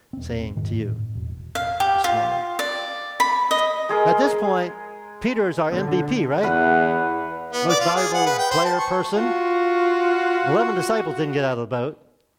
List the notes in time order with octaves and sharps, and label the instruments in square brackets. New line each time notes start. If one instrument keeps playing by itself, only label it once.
[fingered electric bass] E1 C4
G#2 D#3
A2
E1
[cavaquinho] F5
G4
F4
D5
B5
D#5
[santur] G#3 G#4 A#4
[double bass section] D3
[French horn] E2 [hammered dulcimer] B4 F#5
[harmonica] B3
D5
F4
G#4
F#5
B4
G5
C5
A5
C#6
[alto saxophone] F4 [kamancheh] F#4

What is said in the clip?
saying to you this morning? At this point, Peter is our MVP, right? Most valuable player person. Eleven disciples didn't get out of the boat,